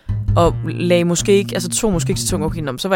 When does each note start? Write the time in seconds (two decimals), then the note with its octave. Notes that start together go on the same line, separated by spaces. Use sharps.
0.09 G#2
0.28 G#2
0.46 A#2
1.20 A#2
1.93 C3
2.12 A#2
2.29 G2
2.48 A#2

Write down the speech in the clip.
og lagde måske ikke, altså tog måske ikke så tungt, okay, nå, men så var